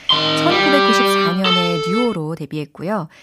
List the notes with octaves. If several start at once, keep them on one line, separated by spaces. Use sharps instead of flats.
D#3 C6
G3
A4